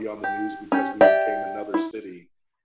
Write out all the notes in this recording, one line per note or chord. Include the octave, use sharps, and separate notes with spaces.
G4
C#4 G4
G4 D5 E5 G5
E4